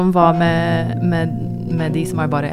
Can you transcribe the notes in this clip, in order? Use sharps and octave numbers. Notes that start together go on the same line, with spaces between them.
F3 F5
A#2
A#2
F3
A#2
F3
B2
F#3
B2